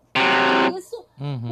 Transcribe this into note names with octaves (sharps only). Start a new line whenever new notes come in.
C3 F#3